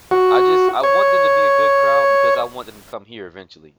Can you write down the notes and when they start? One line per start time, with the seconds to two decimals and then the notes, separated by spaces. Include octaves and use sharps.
0.11 F#4
0.83 C#5